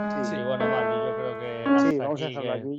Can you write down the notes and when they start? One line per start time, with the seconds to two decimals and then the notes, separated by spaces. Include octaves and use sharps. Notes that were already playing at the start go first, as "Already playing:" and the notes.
Already playing: G#3
0.60 A3
1.66 C#4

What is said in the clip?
Sí. Y bueno, Maldo, yo creo que. sí, vamos a dejarlo aquí.